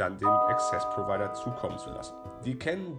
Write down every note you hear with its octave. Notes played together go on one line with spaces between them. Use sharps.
D#5 F#5 B5 D#6